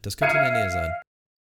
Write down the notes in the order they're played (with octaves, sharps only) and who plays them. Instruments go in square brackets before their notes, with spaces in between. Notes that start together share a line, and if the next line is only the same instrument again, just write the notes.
[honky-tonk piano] E5 F5 F6 G#6 C#7 D#7